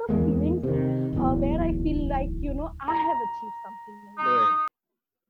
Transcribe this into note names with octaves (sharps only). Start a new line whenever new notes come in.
E2 G#3 A#3
C3 D#3
D1 B1 E2
A#5
D#4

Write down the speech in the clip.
the feelings uh, where i feel like you know i have achieved something in right.